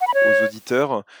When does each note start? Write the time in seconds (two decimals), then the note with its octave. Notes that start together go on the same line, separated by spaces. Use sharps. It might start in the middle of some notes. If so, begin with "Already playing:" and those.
0.01 F#5
0.07 B5
0.14 C#5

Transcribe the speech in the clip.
auditeurs,